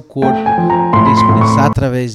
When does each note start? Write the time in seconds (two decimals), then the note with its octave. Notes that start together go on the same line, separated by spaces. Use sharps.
0.22 A3 G5
0.46 G#5
0.58 F3
0.70 A#5
0.93 A2 C6
1.06 B5
1.17 C6
1.29 A2
1.41 C#6